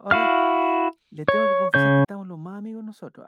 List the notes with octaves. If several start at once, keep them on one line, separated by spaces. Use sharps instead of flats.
E4 F#4 F5 F6
C#5
C#3 C#5 G6